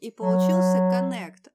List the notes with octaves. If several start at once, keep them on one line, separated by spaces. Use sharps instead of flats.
F#3